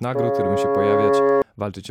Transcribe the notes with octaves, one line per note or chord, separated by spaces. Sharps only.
C#3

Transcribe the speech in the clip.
nagród, które będą się pojawiać, walczyć